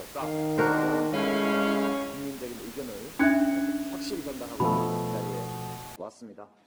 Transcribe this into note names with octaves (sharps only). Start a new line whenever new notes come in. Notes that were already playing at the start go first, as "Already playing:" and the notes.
D#3 F5
G#3 D4 F#4 A#4 C5
G#3 A3 C#4 E4 F5
C#4 D4 E5 F#6 G#6 C#7
B2 F3 A3 B5